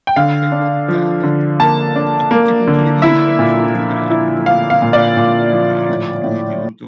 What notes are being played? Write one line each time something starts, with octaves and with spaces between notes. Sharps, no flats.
G5
D3 F5
D4
F3
D3
A#3 A5
D4
A#3
D3
E4 E5
A#2
F3
E4
F3 F5
F5
A#2
D5
A#2
F3
A2
A2